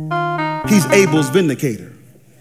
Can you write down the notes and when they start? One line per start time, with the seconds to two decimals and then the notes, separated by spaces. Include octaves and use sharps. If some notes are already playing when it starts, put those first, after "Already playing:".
Already playing: D#3
0.11 F4
0.38 D#4
0.64 C3 D4
0.72 D#4
0.81 D4
0.90 D#4
0.98 D4
1.07 D#4
1.16 D4